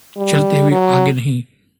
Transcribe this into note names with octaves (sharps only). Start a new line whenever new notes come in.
G3
F#3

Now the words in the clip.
चलते हुए आगे नहीं